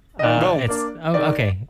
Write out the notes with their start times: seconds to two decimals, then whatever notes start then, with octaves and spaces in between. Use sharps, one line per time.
0.19 D#5
0.23 D#3 D5
0.68 A#3 D4
1.14 D#3 D5